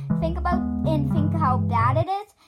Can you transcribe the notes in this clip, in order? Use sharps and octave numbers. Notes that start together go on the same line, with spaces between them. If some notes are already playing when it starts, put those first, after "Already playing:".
Already playing: C#3
E3 G#3
C#2
D#2 G#3 B3
C#3
G3
G2 E3 G#3
G2
B2